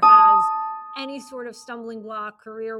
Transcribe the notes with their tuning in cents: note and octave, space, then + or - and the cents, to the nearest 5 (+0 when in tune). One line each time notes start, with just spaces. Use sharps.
A5 +0 D#6 +0